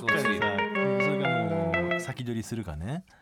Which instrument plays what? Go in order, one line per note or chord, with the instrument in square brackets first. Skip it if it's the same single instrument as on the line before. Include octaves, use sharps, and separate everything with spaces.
[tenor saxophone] G#3 [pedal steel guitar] C#5
[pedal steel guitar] C#5
A#4
A#4
[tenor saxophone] G#3
[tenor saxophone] G3 [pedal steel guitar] C#5
[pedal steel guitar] C#5
[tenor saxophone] E3 [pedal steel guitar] F5
[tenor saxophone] E3
[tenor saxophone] F3 [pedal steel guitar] E5
[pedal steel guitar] E5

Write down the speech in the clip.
どっかでさそれがもう先取りするかね。